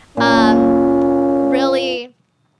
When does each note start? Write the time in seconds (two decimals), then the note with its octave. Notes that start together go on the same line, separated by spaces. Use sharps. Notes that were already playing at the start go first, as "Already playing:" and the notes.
0.17 A#2 C#4